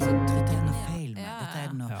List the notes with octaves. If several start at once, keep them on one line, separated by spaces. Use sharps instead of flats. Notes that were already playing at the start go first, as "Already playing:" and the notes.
G#1 C#3 C5